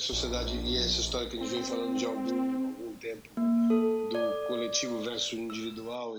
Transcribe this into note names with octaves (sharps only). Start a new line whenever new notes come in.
A#1
C4
A#3
A4
D5
E6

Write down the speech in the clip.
da sociedade, e essa história que a gente vem falando de algum, algum tempo, do coletivo versus individual